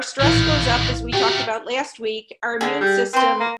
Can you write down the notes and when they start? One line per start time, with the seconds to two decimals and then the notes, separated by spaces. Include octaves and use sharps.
0.21 A#1 A2 D#3 E3 F5
1.13 A3 F#4 G4 A#4
2.61 D3 G#4
2.81 G3
3.13 C4 B4 C6
3.40 A#3